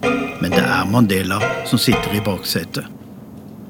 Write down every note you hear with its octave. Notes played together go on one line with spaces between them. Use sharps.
C#3 B3 F5 D6 D#6
B1 C3 C4 B4 A#5
F#4 A#4 C5 E5 F5
A#3 A4 F#5 C6 D#6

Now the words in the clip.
Men det er Mandela som sitter i baksetet.